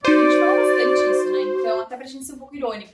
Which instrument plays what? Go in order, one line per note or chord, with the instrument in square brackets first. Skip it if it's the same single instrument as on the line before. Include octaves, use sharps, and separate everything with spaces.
[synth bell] D#4 G6 D#7 [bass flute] F#4 [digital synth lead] C5 [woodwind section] D5